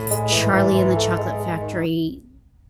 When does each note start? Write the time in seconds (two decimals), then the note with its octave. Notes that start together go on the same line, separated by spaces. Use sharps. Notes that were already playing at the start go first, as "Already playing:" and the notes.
Already playing: A2
0.10 G#3
0.32 G#2 E3
0.53 E3
0.74 E3
0.96 A3
1.18 G#3
1.40 G#3
1.61 D#3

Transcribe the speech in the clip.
Charlie and the Chocolate Factory